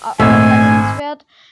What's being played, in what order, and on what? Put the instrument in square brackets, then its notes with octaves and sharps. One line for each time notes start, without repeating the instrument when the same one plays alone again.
[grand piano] G#1 E6 [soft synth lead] A#2 [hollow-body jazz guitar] A3 [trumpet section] G#5